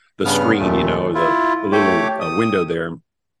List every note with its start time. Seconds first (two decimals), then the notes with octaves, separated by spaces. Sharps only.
0.25 G2 C#3 B3 F6
0.60 D#2 A#2 A3
1.15 E4 F4
1.72 A3 G4 C#5 D6
2.21 D#6